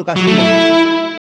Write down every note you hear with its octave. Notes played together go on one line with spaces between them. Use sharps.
F#3
A3
E4